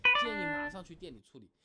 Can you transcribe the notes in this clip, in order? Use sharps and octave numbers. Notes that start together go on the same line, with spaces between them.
B4
D5
D4